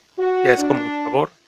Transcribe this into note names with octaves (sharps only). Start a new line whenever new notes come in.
F#4
D4